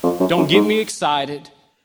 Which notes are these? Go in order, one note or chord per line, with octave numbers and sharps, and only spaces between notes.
F2
F#2
F#2
G#2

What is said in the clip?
Don't get me excited.